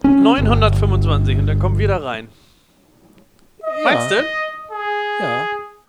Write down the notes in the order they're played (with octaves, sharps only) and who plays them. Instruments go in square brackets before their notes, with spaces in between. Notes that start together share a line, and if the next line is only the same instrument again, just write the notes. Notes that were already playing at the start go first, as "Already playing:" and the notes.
[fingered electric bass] C#4
G1
[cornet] D#5
G#4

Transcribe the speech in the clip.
Da kann man schon mal 925 und dann kommen wir da rein. hinfahren. Meinst ja, du? Ja.